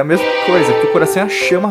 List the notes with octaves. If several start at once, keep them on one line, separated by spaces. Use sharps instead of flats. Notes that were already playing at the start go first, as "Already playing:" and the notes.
D#4 G4 B4 C5
A4
G4
C5